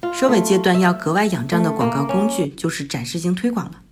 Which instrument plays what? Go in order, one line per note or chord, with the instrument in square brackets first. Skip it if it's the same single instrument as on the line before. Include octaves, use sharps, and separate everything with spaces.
[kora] F4
A3
E5
A3
A#3
C#4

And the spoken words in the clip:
收尾阶段要格外仰仗的广告工具就是展示型推广了。